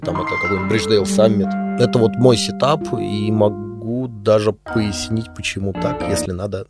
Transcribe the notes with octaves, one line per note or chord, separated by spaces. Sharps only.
D#3
C6
C7
E6
G3
A3
G3
F5
F4
E2 B3 D#4 D#5 F6
A#1 F2 D4 A4
E2 F3 A#3 D#4 D5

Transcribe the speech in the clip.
Там это какой-нибудь Bridgedale Summit. Это вот мой сетап, и могу даже пояснить, почему так, если надо.